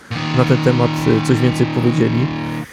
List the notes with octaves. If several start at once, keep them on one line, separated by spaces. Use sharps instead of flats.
A#2 D#3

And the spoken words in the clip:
na ten temat y, coś więcej powiedzieli.